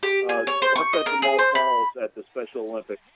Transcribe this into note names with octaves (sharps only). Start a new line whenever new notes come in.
G4
G#5
C#5
C5
C#6
D#5
A#4
G#4
C5
B5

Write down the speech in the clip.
uh, watch that Jamaal Charles at the Special Olympics.